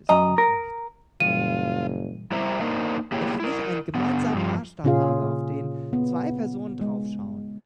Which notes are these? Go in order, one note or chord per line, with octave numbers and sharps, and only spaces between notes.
F#2 D#5 A#5 D#6
A#4
F#1 A#2 E3 G3 F4 D#7
G3 E4 A#4 C5 E5 A#5
A#3 D4 D#4 A#4 C5
A#3 E4 G4 G#4 C#5
E4 A#4
D3 B3
G2 F3
A#2 C#3 C#4 F4 G#4 F5
B3
G#3